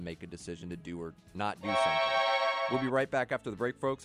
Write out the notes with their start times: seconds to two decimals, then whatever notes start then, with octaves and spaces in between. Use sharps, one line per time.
1.64 C#5 E5 G5 A#5 C#6